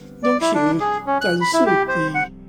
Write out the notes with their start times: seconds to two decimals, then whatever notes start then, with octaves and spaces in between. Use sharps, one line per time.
0.23 D5
0.41 E4
0.55 D4
0.80 G#4
1.07 C#4
1.21 F#6
1.41 B5
1.53 E4
1.66 G4
1.88 C5
2.15 F#5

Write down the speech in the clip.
拢是由陈树弟